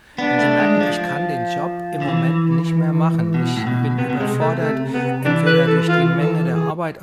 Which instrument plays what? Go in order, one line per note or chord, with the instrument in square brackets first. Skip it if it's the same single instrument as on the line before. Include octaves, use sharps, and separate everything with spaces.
[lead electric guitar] B3 [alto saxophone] D4
[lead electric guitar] A3
G#3
F3
D3
E3
B2
A2
B2
[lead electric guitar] C3 [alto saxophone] B3
[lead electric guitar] B2
[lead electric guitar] C3 [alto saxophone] G#3
[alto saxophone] A3
A3
B3
[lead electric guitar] E3 [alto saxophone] D4
[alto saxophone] B4
A4
F4
A4
G#4